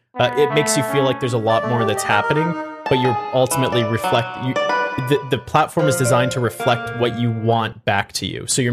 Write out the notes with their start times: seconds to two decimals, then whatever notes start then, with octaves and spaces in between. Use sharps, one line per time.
0.15 B3
0.50 A3
0.89 C#4
1.49 D5
1.63 A3
1.78 G4
1.97 D#5
2.10 A#4
2.23 A#4
2.35 D#4
2.52 D#4
2.86 A5
3.05 G#4
3.51 E3
3.72 D5
4.04 F#3
4.56 D5
4.69 B4
5.79 F3 C5
6.05 D5
6.60 A#3
6.86 A#2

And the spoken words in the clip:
Uh, it makes you feel like there's a lot more that's happening, but you're ultimately reflect. You, the the platform is designed to reflect what you want back to you, so you're